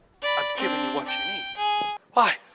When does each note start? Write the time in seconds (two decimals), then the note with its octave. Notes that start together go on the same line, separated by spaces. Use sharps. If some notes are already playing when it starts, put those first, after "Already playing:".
0.22 D5 B5
0.57 C4 D4
1.07 G5
1.57 G#4